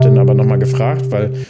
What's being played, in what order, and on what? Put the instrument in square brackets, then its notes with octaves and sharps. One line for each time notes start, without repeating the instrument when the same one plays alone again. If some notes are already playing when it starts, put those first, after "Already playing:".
Already playing: [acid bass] C3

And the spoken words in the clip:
dann aber nochmal gefragt, weil